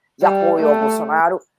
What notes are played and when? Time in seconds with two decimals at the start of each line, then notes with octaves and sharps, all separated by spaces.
0.22 G3
0.59 A3